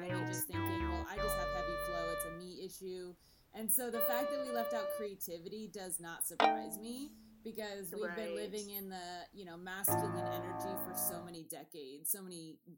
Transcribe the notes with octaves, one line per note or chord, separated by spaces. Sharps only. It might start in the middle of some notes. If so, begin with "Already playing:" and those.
B2 D#4
G2 E4
D2
F#1 D5
D5
D5
A3 D#4 G5
A1 F4 A5